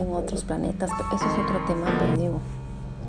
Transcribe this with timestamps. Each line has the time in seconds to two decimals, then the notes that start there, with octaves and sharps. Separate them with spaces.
0.89 A5 C#6 E6
1.21 F2 D#3 C6 C#6
1.86 B2 D3 F3 A#3 B3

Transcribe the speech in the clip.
en otros planetas, ese es otro tema, pero digo,